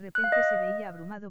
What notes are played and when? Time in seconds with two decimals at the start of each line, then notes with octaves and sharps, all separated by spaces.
0.15 F#6
0.24 F5
0.32 D#5